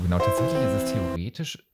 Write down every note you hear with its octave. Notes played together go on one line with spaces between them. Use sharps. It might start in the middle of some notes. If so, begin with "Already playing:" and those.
E4 C5
E3
C4